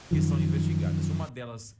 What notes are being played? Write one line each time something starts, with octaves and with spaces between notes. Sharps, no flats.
F#2 D#3 F3